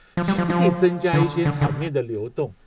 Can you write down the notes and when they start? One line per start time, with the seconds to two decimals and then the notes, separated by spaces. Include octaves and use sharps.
0.17 F3
0.28 G3
0.38 F3
0.50 F3
1.13 D3
1.45 D3
1.61 D3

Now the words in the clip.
其实可以增加一些场面的流动。